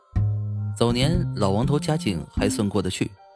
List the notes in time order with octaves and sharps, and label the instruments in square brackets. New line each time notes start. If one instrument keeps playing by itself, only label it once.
[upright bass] G#2
A#2
C3
C3
F3
C4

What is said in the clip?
早年老王头家境还算过得去，